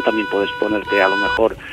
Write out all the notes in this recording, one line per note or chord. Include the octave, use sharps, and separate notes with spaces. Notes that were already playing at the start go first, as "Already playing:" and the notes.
Already playing: B4
B4